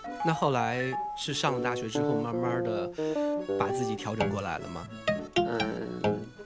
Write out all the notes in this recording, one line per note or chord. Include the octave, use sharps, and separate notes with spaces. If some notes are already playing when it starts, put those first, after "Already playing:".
F5
G#5
F5
F#5
A6
G#5
B2
D3
F3
D#3
D4
G2
G4
G2
D#5
F4
G5
G#2